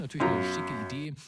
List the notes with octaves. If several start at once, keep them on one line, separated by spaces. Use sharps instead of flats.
F#2 B2 F4 A#5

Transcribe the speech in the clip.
natürlich eine schicke Idee.